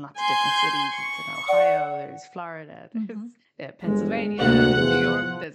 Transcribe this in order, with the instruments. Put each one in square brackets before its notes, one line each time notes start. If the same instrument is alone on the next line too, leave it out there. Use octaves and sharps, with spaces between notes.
[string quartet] G#5 C6 G6
C#6
[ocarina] D5 [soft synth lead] F#5
[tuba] G1 [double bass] G#3
[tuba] D2 [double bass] C3 A#3 [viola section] F#5
[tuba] E2 [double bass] F3